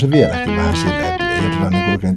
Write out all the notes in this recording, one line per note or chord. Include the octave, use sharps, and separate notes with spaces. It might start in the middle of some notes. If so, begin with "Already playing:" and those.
E5
B3
G#3
E3
D4
F#4
F4
E3
F4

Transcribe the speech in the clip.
se vieläkin vähän silleen, että ei oteta niin oikein